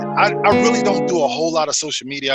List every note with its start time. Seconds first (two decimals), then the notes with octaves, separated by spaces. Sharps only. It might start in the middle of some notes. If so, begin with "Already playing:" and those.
Already playing: D3 G#3 D4 F4 G#4
0.52 B3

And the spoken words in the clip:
I, I really don't do a whole lot of social media.